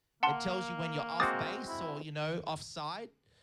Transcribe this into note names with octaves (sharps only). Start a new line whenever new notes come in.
A#3 F#5 A5 C6
G#3 C4 F#4 D6 D#6 A6
E4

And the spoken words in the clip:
It tells you when you're off base or you know offside.